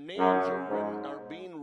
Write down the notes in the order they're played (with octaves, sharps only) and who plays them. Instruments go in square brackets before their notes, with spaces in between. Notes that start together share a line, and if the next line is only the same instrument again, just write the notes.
[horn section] F#2
G#2